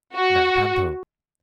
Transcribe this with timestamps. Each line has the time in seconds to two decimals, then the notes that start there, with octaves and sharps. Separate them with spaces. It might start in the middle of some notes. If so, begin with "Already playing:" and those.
0.14 F#4